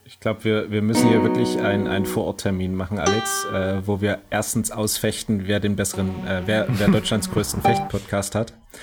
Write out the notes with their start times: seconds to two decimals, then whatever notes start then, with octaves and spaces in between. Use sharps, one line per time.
0.95 F#3 B3 D#4
3.06 G4
5.93 F#3
7.41 C2
7.65 D3 G3 G5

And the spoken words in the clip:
glaube, glaub, wir, wir müssen hier wirklich einen, einen Vororttermin machen, Alex, äh, wo wir erstens ausfechten, wer den besseren, äh, wer, wer Deutschlands größten Fechtpodcast hat.